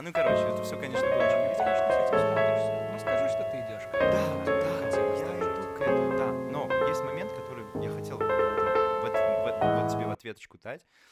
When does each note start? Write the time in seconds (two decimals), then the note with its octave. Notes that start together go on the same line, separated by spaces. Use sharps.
0.15 E5
0.26 G#2 F#3 A3 C5 D#5
0.95 C5
1.03 C#5
1.12 D#5
1.20 C#5 E5
1.60 F#5
1.66 C#5 E5
1.79 C#5
1.90 C5 D#5
2.13 A2 E3 G#3 A4 C#5
2.36 C#5 E5
3.07 C#5 E5
3.94 C#5
4.00 F#2 D#3 A3 C5 D#5
4.47 A4 C#5
4.84 C#5
4.93 G#4 C5
5.41 A4
5.81 C#5
5.87 C3 F#3 A3 G#4 C5
6.11 G#4 C5
6.70 C5
6.81 A4
7.75 G#2 D#3 G#3
8.21 A4
8.29 C5
8.39 A4
8.48 C5
8.57 A4
8.66 C5
8.75 A4
9.14 C#5 E5
9.61 A2 E3 G#3 D#5 F#5